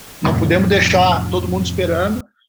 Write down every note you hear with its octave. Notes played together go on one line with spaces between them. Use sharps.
F2 A2 C3 F#3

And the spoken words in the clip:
não podemos deixar todo mundo esperando.